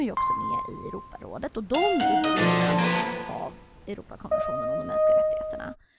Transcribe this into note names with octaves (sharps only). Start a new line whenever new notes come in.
C6
F5
D#4 F#5
D#5
B2 F3 D4 A4
F3 A5
A#3 B4
D#5